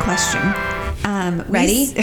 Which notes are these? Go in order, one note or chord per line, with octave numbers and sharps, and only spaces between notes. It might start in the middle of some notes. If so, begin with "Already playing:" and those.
Already playing: E3 G3
A5
A5
G5
C5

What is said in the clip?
question. Um, Ready?